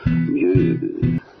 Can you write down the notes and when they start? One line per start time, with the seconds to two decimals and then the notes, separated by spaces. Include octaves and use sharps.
0.06 C3 E3 B3
0.55 C3 E3 B3
1.02 C3 E3 B3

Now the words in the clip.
mieux euh,